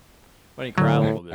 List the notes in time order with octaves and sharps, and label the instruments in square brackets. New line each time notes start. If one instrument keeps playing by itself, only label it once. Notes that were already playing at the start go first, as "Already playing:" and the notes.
[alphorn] A2 [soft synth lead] D3 [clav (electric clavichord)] F#3